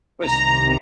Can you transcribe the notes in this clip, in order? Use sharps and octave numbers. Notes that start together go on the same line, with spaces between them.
C2 C3 D#3 A#5